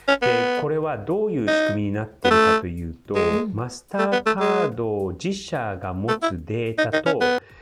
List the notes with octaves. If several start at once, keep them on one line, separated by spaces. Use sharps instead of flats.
C#4
B3
D#4
B3
A3
G#3
A3
B3
A3
G#3
A3
E4
D#4
D#4
C#4
B3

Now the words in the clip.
で、これはどういう仕組みになっているかというと、うん。マスターカード自社が持つデータと、